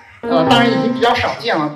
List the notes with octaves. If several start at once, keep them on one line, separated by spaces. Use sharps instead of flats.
A#3
C4
B3
C3
C4